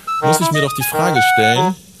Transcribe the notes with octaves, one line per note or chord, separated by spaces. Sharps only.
E6
D#3
E4
D#5
D#6
G#5
D#3
F#5
F#5
F#3